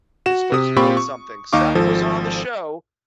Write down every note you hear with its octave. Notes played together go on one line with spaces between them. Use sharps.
F#4 E7
C3 D#6
A#2 C4 F4 G4 B5 C#6
C#6
D#2 D#4 F5 C#6 D6
G#1 F3 A4